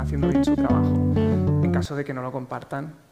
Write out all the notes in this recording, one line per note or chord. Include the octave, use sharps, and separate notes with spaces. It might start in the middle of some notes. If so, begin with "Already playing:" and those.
Already playing: D2
F3
C#4
D4
C#4
F#2 D3 B3
A3
F#3
D3
F3